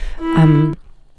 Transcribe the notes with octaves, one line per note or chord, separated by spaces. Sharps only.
E4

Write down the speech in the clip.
Ähm,